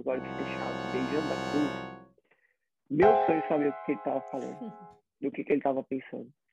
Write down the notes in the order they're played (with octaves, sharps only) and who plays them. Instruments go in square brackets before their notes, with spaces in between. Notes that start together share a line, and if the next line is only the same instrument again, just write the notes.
[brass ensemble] C2 F3 F#3 C#5 F#5
[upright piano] G#4 C5 E5 F#5 G5